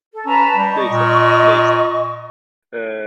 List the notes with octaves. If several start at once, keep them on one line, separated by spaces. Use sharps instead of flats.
A4
C#4 B4 A5 A#5
G3
D#5 C#6
A#2